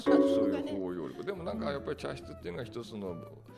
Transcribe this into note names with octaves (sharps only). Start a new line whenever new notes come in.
C#4 D4 F#4 A4 B4 C#5